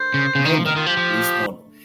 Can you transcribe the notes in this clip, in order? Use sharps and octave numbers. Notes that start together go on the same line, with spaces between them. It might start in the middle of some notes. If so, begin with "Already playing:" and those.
Already playing: C5
C#3
C#3
D#3
F3
D#3 A#4
D#3 F4
F3 G4
F3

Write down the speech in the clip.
IX. Luís IX.